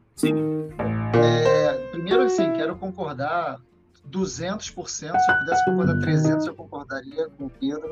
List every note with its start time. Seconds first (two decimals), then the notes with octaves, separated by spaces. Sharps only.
0.23 D#3
0.79 A1
1.14 A#2
1.45 C5
2.11 F#4
2.38 E4
5.14 F#5
5.29 F#6
5.52 F#5
5.67 F#3
5.83 G1
6.07 D#3
6.24 D#4